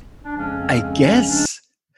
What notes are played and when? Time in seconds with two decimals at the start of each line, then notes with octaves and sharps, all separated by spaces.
0.24 D4
0.35 F2 C#3 F3 G#3 C#4
0.58 C4
0.81 C#4
1.04 C#4
1.28 C#3 F3 G#3 D4